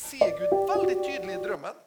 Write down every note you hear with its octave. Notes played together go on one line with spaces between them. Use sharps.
D5
G4
G4
F#4